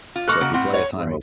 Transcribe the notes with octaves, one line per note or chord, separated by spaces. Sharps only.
F4
G#3 A#3 A4 C#6 F6 F#6
C#3 A#3 F#4
A2 C4 F#5
C#5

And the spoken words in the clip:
So if you play a time right.